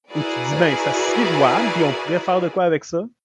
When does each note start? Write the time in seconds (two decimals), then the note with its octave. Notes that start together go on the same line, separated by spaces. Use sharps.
0.11 E4 F#4 G#4 A#4 B4 D5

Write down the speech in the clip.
Où tu te dis, Euh. ben, ça c'est jouable, puis on pourrait faire de quoi avec ça?